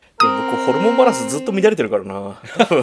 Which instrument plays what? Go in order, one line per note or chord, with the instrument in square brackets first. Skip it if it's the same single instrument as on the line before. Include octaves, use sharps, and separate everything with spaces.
[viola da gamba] C4 [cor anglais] A#4 [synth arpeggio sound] D#6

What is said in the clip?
でも僕ホルモンバランスずっと乱れてるからな。